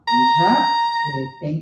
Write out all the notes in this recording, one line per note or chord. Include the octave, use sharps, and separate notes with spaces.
A#5